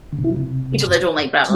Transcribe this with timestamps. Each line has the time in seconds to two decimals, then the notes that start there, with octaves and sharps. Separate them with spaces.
0.13 D3
0.18 B2
0.24 E4
0.30 F#3
0.36 C3